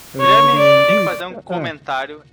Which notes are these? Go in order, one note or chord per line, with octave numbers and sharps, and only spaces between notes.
C#5
D5